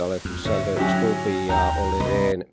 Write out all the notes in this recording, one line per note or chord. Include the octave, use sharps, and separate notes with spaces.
F2
G#2 D3 C#5 E5
F#3 C#4 E4 G4 F#5
D#2 A4 G5 A#5
C2 B4 D#5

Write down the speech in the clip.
Alexander Stupi ja Olli Rehn